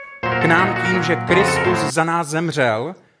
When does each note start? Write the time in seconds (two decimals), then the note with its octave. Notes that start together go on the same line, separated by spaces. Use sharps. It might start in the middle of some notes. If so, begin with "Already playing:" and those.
Already playing: C#5
0.23 A#2 F#3 C5
0.32 A#4
0.41 A4
0.50 F#4
0.58 A#2 D#4
0.63 F#3
0.76 F#4
0.85 A#4
0.94 A#2 F#3
1.29 F2 C#3 F3 F4
1.40 F#4
1.48 A4
1.56 A#4
1.65 A2 F#3 C5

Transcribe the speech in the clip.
k nám tím, že Kristus za nás zemřel,